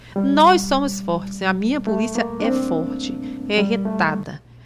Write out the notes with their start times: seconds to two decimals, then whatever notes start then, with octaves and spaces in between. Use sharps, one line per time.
0.16 G3
1.87 A3
2.15 A#3
2.40 D4
2.44 C4
3.58 G3
3.85 A3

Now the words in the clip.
Nós somos fortes. A minha polícia é forte, é retada.